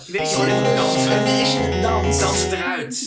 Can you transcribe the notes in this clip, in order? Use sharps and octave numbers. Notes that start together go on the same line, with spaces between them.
D#3
C3
G#3
C4
D#3
C3
G#3
C4
C#3
E2
F#3
E2
C#3
E2
F#3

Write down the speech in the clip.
weet niet, je gewoon even Syphilis dansen. met dans. Dans het eruit.